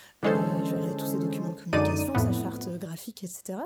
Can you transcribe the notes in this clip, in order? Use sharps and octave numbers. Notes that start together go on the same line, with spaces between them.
D3 E3 G#3 C#4 A4 C5
F#2 D3 G#3 D#4 D5 D#7
F2 A2 B3